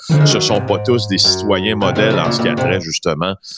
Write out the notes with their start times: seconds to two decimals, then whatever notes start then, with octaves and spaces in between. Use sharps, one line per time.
0.11 C#3 F3
0.20 G#3
0.30 D#3 F#3
0.49 G#2 C3
0.68 G#2
1.24 F#2
1.81 G#2 C3
1.95 C3 D#3
2.10 C#3 F3
2.24 A#2 C#3
2.39 A#2 C#3
2.57 G#2 C3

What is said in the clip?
Mm. Ce sont pas tous des citoyens modèles en ce qui a trait justement.